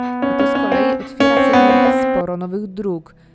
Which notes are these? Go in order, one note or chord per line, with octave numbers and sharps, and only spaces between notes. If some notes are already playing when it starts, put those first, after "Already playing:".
Already playing: B3
C#4
C#4
C#4
C4
C#4
C4
B3
C4
C4